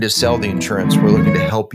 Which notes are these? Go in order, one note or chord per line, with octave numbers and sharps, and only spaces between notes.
F2 B2 F3 E4
D3 D#3 F3 G#3 A3 C4
D#2 A#3 C#5